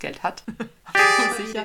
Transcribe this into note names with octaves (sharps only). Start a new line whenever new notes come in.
G4 G#4 D5